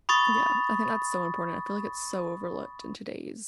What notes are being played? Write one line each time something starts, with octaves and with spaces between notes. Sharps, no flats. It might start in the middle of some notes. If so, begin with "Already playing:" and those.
B5 C#6 D#6 A6